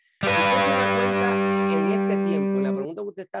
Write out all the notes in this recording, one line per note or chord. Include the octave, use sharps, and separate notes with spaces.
G3 B4